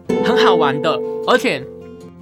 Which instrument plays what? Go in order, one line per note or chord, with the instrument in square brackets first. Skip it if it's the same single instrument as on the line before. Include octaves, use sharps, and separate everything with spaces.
[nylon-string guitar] B3 A4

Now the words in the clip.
很好玩的，而且